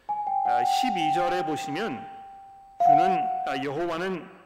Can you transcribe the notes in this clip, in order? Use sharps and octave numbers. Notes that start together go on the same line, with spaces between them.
G#5
G5
F#5
G5
G5
F5
F#5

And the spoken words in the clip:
12절에 어, 보시면 주는 아, 여호와는